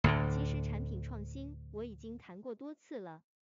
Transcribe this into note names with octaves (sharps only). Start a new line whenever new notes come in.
D2 A2 D3